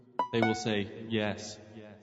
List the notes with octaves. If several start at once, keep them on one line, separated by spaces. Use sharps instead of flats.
B5
F#5